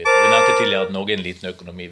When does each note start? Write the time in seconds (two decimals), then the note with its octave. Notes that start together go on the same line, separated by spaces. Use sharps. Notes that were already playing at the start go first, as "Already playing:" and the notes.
0.06 A#4 C5 A5 D6